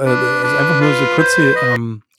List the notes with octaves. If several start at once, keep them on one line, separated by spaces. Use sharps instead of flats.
D4 B4
D4
F4
C5
D#5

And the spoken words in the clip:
Äh, das ist einfach nur so eine kurze ähm.